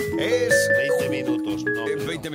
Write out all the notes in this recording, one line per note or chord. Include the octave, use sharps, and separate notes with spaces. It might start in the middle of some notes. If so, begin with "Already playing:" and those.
Already playing: G#4 B6
E4
B4
C#5 A6
C#5 A6
B4
D#4
D#4
D#4
G#4 G#6
G#4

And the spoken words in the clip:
es 20 minutos, no. En hombre, 20 no.